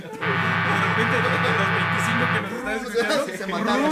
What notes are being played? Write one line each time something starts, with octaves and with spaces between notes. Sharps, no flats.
G#2 C3 E3 F3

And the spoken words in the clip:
De repente, de los 25 que nos están escuchando, se mataron.